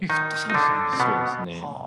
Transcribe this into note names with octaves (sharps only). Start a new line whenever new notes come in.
D#3 D#4
D#4
D3 D4
C4
B2 B3